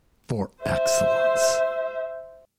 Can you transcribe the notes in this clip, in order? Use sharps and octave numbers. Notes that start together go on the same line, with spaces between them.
C5 E5